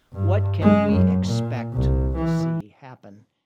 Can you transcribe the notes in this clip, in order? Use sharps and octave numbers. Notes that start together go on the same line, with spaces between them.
G2
G#3
F#2
A#2
C2
E3